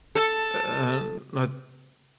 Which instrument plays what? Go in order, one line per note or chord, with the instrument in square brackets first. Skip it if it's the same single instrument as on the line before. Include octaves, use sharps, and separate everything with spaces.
[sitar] A4 [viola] A5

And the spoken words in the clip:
noh, et,